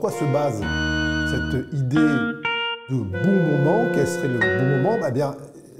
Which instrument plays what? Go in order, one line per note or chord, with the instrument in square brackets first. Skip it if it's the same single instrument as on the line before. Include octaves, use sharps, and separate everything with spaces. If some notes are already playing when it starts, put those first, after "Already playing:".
[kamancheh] F4 A#4
[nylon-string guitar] D#2 [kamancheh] D#4 F#6
[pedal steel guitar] A#3
A#4
[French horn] F3 [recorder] B4
[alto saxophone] F#3 [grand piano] A#6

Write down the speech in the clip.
quoi se base cette idée de bon moment? Quel serait le bon moment? Eh